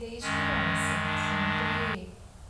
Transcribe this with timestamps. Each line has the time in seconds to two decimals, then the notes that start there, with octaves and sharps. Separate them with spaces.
0.21 F#2 D#3 G#3 C#4
1.04 D4